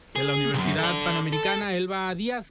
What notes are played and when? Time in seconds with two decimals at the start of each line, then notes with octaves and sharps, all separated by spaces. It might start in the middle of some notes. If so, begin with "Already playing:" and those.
0.16 G#4
0.54 C2 F#2
0.79 A4 D5
1.33 A4